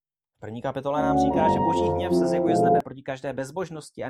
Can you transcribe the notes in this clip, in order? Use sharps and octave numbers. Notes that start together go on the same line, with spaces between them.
D2 C#4 F#5
G1 F2 A#5
F2
F3 C4 E4
B1 B2 G#3 A4 F5